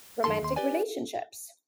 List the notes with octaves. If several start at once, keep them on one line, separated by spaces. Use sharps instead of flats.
F#2 D#3 G4 A4 A5 C6
D#2 C6
G4 B4 D5 G#5